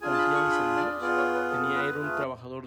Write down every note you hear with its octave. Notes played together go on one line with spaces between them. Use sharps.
D4 F4 G#4 G#5
A5
B5
C#6
B5
D5
B3 F4 G#4 D5
C#5
B4
A4
B4
A3 F4 G#4